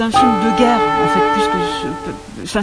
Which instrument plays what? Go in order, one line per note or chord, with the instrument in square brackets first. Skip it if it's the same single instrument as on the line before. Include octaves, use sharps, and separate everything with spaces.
[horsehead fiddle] D4 A4 [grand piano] G5 D#6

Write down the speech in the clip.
un film de guerre en fait, puisque ce, enfin